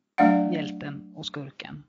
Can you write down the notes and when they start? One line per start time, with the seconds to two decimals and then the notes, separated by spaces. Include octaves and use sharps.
0.18 F#3 A3 D4 D5 F5 F#5